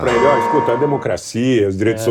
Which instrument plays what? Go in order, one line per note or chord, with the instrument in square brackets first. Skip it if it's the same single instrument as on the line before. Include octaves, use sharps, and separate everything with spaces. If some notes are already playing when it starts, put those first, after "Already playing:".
[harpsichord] A#1 D#2 G#2 D#3 F3 A#5